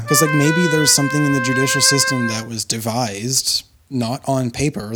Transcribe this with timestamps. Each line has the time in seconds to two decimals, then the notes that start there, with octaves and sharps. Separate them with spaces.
0.07 D5
0.26 C5
0.44 B4
0.98 C5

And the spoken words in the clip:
Because like maybe there's something in the judicial system that was devised not on paper